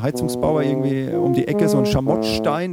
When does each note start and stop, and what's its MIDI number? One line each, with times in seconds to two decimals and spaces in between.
0.13 0.50 47
0.55 0.90 48
1.13 1.44 65
1.53 1.92 56
2.07 2.53 45